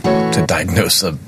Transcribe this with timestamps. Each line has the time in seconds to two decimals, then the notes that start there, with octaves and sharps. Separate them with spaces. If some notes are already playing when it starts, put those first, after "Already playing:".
0.04 E3 A3 C#4 F#4 C#5